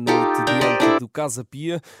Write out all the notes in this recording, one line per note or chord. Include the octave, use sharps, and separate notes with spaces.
D#4 F4 G4 A4
D4 A#4 G5
G4 C5 D5 D#5
D4 E4 A4